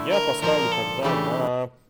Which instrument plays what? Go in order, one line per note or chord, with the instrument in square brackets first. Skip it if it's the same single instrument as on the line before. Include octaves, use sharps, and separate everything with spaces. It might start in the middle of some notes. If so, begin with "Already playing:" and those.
Already playing: [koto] D3 A3 E4
[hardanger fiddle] A#4
[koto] A#2 F3 A#3 [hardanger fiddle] A#4
[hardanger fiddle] A4
[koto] C#3 E3 A3 D4 [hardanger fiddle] G4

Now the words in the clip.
Я поставлю тогда на,